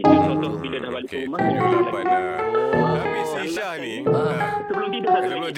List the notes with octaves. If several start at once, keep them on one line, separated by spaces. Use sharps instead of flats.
G1 F#2 D#3 G#4
B1 A2 E3 G4
F#4
F4
F#4
A4
A4
E2 B2 A4
G#4
F2 C3 D#3 A4
G#4
G4
F#4